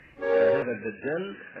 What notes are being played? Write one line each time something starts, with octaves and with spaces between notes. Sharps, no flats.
C#4 G4 A#4 C#5